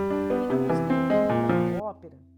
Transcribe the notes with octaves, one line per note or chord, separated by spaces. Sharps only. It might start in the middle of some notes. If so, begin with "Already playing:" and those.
Already playing: G3
D4
B3
C3
E3
C4
G#3
A#2
F3